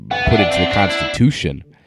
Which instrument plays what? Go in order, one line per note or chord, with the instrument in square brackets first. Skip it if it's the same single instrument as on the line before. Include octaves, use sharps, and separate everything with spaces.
[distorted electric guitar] B3 [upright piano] F#5
[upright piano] E5
[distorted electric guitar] D4
[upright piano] D5 F#5
[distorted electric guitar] C4
D4
E4